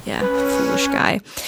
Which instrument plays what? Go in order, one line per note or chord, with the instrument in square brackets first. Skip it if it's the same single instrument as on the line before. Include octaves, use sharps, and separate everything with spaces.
[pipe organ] C#4 [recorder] B4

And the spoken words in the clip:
Yeah, foolish guy.